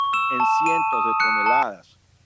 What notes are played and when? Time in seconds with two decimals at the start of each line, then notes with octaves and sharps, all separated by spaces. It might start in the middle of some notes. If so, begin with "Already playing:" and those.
Already playing: C#6
0.13 E6 E7
0.40 A5
0.66 A5 D#7
0.93 D#6
1.20 F#6 C#7
1.46 A5